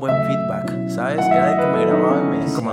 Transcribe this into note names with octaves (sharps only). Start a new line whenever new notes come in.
D#2 C#3 F#3 A3 E5
B2 F#3 C#4 E4
F#2 D#3 F#3 A3 E4 F#5
E5
D#5
B4
D#3 F#3 B3 E4 A4
D#4
C#4
E2 D#3 A3 E4